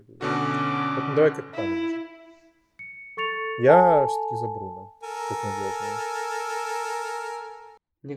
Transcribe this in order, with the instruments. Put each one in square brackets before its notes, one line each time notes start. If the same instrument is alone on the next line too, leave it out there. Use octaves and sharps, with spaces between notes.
[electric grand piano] B2 D3 F#4 [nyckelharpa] C#4 D6
[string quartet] E4
[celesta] C#7
A4 C#6 A6 C#7 F7
A4 G#5 A5
[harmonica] A4 A#4 G#5